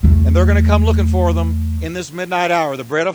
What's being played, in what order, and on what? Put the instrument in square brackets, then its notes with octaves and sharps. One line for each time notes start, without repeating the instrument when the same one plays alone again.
[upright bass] E2 A3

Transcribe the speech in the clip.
and they're going to come looking for them in this midnight hour the bread of